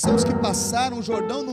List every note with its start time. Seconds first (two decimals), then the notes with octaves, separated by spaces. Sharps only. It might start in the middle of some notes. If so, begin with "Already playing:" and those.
0.04 E2 G2 F#3 A#3
1.12 A4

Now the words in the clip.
são os que passaram o Jordão no